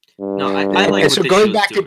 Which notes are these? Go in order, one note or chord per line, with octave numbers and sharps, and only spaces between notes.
G2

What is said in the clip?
No, I, I like. and what so this going back to doing.